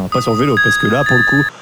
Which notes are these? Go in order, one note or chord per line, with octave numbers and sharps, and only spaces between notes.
D#6
G#6
A6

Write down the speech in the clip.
hein. pas sur le vélo, parce que là, pour le coup,